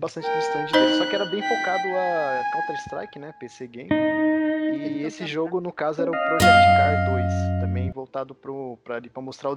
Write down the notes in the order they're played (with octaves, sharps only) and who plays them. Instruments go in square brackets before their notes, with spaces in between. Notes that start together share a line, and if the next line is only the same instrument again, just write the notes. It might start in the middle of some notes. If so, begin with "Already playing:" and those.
[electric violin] A#4 G5
[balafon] D#4 C5 D#5 [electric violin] F#6
[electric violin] G5 B6
G#5
[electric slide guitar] D#4
[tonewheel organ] C#4
D#5 F5
[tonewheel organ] F#2 [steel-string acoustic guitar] D#5 F5